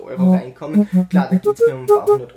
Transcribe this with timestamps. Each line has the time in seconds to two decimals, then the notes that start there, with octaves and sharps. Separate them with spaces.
0.17 F#3
0.74 G#3
0.92 F#3
1.12 F#3
1.31 F#3
1.45 G#4
1.60 A#4
1.88 G#4
2.07 G#4